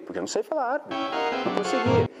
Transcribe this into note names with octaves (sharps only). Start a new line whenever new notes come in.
C#4 E4 G5 G#5
A#4 D#5 F5 F#5 G#5 C6
B3 C4 G#4 E5 G5
F#3 D4
F4 G#4 A4 C5 F#5 C#6
E2 G2 A#2 D#3 A#3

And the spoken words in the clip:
Porque eu não sei falar árabe. Não conseguia.